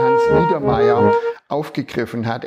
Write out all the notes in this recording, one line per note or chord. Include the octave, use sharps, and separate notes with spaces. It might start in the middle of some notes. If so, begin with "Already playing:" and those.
Already playing: A#4
D#2 D#3 G#3
D#2 C#3 G#3
G#4
G#2 G#3 A#4
A#4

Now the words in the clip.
Hans Niedermeyer aufgegriffen hat.